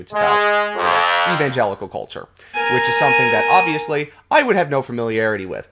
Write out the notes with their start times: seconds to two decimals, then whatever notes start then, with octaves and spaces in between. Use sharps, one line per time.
0.13 G#3
0.76 F2
2.55 A#4 G#5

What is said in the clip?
It's about you know evangelical culture, which is something that obviously I would have no familiarity with.